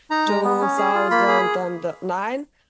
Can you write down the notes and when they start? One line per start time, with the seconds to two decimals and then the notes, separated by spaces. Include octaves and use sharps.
0.11 D#4 A#5
0.27 G#3
0.44 B3
0.61 C#4
0.78 G#4
0.94 F4
1.11 A#3 B5
1.28 G#4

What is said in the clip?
2009.